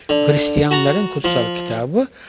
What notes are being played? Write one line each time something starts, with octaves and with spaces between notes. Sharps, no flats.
D3
F#4 A5 A#5
F3